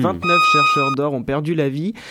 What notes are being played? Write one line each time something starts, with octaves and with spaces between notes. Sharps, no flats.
D#6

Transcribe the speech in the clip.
29 chercheurs d'or ont perdu la vie.